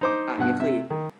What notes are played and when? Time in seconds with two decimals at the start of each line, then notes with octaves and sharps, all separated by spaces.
0.01 D#4 C5 D6
0.38 G2 B2 F#5 F#6
0.60 C3 E5
0.90 D#3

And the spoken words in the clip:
啊也可以